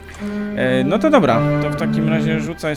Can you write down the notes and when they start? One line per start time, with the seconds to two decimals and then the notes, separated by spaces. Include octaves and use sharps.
0.18 G#3
0.63 G3
1.26 D3 D4
1.76 D3 A3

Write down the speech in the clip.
E, no to dobra, to w takim razie rzucaj